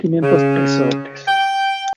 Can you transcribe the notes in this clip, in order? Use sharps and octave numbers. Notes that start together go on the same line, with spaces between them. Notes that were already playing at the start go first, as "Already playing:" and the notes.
C#3
G5